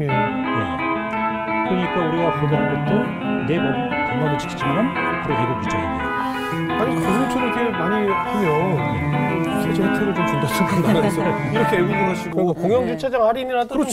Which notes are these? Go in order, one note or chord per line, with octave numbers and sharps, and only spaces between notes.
G#3 D4 A4
C4
E4 G#4 C5
C4
E4 G#4 C5
A3
E4 A4
A3
E4 A4
B3
D4 G#4
B3
D4 G#4
D3
G#3 B3 D4
D3
G#3 B3 D4
F3
G#3 C4
F3
G#3 C4
B3
D4 A4
B3
D4 A4
F3
B3 E4 G#4 C5
F3
B3 E4 G#4 C5
F3
A3 E4 A4 C5
F3
A3 E4 A4 C5
C4
G#4 B4
C4
G#4 B4
E3
B3 F4 G#4
E3
B3 F4 G#4
B3
E4 G#4 B4
B3
E4 G#4 B4
B3
F4 A4 C5
B3
F4 A4 C5
D3
F3 B3 D4
D3
F3 B3 D4
E3
G#3 C4
E3
G#3 C4
A3
E4 A4 C5
A3
E4 A4 C5
E3
G#3 D4
E3
G#3 D4
D3
F3 A3 D4 A4
D3
F3 A3 D4 A4
F3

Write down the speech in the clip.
예. 예. 그러니까 우리가 거절한 것도 내 몸 건강도 지키지만은 바로 애국이죠 이게요. 아니 교수님처럼 이렇게 많이 하면 예. 뭐 세제 혜택을 좀 준다든가 나라에서 이렇게 애국을 하시고 공영 주차장 할인이라도 그렇죠.